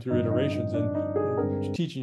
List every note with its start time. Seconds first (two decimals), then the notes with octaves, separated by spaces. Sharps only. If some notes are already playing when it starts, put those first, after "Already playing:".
0.10 G2 D3 F3 C4 D#4
0.31 D#4
0.53 D#4
0.74 D4
0.95 D#4
1.16 G#4
1.37 G2 D3 G#3 C4 A#4